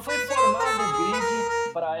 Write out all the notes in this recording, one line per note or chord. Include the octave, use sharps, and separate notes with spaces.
B4
C#5
C5
A#4
A4
G#4
G#4
B4
A#4
A#4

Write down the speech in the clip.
foi formado o grid para